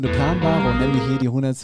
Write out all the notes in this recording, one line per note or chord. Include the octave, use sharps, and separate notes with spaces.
E2 A2 B4
G#1
G3 A#3 A#4
A#1 D#6
C3 G#4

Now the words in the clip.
eine Planware und nehmen hier die 100.